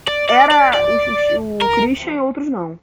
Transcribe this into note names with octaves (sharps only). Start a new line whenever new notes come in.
D5
D5
D5
D5
A#4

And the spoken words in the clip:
era o, o, o Christian e outros não.